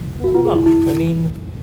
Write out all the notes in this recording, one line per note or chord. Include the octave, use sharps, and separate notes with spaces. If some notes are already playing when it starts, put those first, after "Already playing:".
F#4
F4
G#4
E4
E4